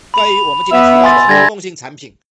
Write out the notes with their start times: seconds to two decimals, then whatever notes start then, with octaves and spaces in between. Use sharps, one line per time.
0.14 B5 F7
0.72 B3 E5
1.04 G#5 C6 A6
1.29 D3 G3 G#6 A#6